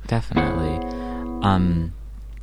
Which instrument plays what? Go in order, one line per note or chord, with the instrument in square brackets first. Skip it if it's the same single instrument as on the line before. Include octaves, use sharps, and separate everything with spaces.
[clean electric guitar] B3 E4 G#4 C5 C#5 F#5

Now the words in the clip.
Definitely. Um,